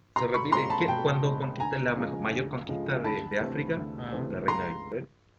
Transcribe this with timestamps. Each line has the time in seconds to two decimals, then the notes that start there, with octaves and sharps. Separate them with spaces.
0.16 B2 A#5 C6
0.34 B5 C#6
0.52 G#3 C4 A#5 C6
0.70 A5 B5
0.88 B2 G5 A5
1.24 G#3 C4
1.60 D2 G#5 A#5
1.96 C#3 F3 G#3
2.32 D2
2.69 C#3 F3 G#3
3.04 D2 A5 B5
3.40 C3 E3 A3 C4
3.76 D2
4.12 C3 E3 A3 C4
4.48 C#2 A#5 C6